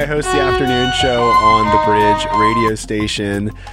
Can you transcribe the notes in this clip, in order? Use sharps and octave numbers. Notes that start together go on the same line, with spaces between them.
F#4
F#5
C6
D#4
D#4
C6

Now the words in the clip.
I host the afternoon show on the Bridge radio station.